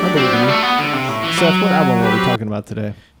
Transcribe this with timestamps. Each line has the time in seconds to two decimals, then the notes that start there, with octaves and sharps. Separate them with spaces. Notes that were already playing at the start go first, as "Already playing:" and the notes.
Already playing: F#3 A3 D4 G4 D5
0.18 C4
0.34 B3
0.44 G3
0.49 A3
0.63 B3
0.79 D3
0.94 C3
1.09 A2
1.24 E3
1.38 F#3
1.99 C4 G4 B4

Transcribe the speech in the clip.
I believe in you. nice. Seth, what album were we talking about today?